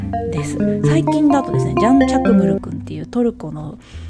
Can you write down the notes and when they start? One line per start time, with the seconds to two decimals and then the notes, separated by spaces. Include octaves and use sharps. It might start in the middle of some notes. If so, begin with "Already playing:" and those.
Already playing: G2
0.13 A#3
0.37 D3
0.60 G#3
0.84 D3
1.07 D#4
1.30 F4
1.54 C3
1.77 F4
2.01 C4
2.25 G3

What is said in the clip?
です。最近だとですねジャン・チャクムル君っていうトルコの